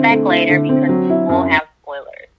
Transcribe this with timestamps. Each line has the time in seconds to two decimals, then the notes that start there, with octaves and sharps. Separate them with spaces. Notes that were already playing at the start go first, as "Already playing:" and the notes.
Already playing: D3 C4 E4
0.10 A3
0.30 E4
0.49 D3
0.69 C4
0.89 F#3
1.10 E4
1.29 F#2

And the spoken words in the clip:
back later because we will have spoilers.